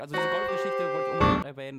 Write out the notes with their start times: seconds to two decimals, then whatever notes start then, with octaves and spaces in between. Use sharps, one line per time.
0.14 F#4 C5 C#5 A#5
0.48 G4
1.20 B1 F2 A#2 D4 G#4 C#6 D6